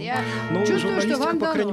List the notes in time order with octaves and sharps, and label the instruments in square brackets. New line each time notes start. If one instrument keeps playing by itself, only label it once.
[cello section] A#2 [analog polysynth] A3 A4 [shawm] A#4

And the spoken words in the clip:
Я Ну, чувствую, что журналистика, вам по крайней дано.